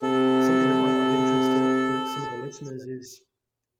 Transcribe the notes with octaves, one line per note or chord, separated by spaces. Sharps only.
C3 A4